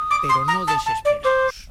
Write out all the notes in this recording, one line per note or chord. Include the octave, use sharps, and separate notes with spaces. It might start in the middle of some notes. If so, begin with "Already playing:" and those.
Already playing: D#6
D6
C6
A#5
A5
A5
D5
C5 D6